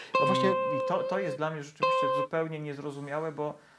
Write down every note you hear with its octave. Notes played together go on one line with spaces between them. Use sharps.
C5
C5